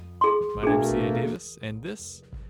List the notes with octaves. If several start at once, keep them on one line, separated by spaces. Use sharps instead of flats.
G#4 C6
B2 A3 A#3 D4 G#4